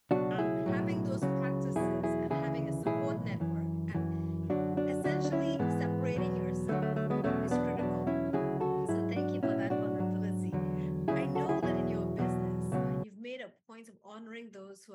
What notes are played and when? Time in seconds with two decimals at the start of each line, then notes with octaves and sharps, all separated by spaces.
0.11 C#2 B2 F#3 D4 F#4
0.38 E4 G#4
0.66 B1 A2 F#3
1.22 C#2 C#3 F#3
1.76 E2 B2 F#3 E4 G#4
2.03 E4 G#4
2.30 D2 C#3 E3 E4 G#4
2.85 B1 A2 E3 E4 G#4
3.40 F#2 E3
3.95 F#2 E3
4.50 F#2 D3 F#3 D4 F#4
4.77 D4 F#4
5.04 D2 D3 F#3 D4 F#4
5.24 D4
5.32 C#4 E4
5.59 G#2 E3 G#3 B3
6.15 E2 B2 F#3
6.69 D2 D3 F#3 A3
6.82 A3
6.96 A3
7.10 G#3 B3
7.24 E2 B2 F#3 A3 C#4
7.51 B3 D4
7.78 E2 B2 F#3 B3 D4
8.07 C#4 E4
8.33 D2 C#3 F#3 E4 G#4
8.61 F#4 A4
8.88 G#2 F#3 E4 G#4
9.16 D4 F#4
9.43 B1 A2 F#3 C#4 E4
9.70 D4 F#4
9.98 G#2 F#3
10.52 E2 D3 F#3
11.08 D2 C#3 F#3 E4 G#4
11.35 F#4 A4
11.49 E4 G#4
11.62 E2 B2 F#3 E4 G#4
12.18 E2 B2 F#3
12.72 C#2 B2 F#3